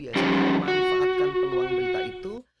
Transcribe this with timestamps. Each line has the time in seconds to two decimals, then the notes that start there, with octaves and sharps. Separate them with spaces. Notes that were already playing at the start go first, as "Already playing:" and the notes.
0.15 F3 G3 C#4 D#4 G4
0.68 F#4